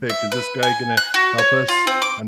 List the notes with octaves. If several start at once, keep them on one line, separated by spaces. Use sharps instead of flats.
E5
B4
G#5
F#6
F#4
C#5
F4
C4
D6